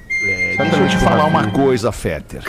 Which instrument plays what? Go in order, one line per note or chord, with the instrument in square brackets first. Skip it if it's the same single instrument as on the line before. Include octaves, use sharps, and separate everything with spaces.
[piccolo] C7
[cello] G#2 F#3 [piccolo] G5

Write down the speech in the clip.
É, deixa eu te falar uma coisa, Fetter.